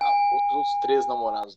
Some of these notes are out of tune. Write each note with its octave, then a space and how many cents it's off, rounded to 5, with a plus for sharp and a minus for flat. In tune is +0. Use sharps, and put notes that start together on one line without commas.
G#5 -35